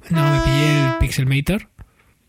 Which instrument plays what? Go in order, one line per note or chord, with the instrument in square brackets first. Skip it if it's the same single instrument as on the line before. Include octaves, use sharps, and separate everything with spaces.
[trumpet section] E4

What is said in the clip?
No, me pillé el Pixelmator